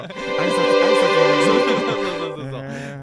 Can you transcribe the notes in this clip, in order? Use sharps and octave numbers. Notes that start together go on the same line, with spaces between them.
D4 G4 B4 C5